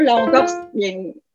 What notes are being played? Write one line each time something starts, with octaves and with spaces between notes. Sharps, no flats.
C5
E4
F4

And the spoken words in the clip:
Là encore, il y a une,